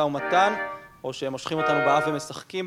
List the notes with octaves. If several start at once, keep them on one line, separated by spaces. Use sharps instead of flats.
A#3 D#4 G4 D5
D#4 F#4 A#4 D#5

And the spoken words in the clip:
ומתן, או שהם מושכים אותנו באף ומשחקים